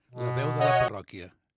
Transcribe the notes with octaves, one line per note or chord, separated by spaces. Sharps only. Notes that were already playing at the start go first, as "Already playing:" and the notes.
B2
C#5 D#5 F#5